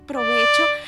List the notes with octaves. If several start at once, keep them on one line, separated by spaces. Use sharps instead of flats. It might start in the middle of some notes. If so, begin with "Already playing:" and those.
D5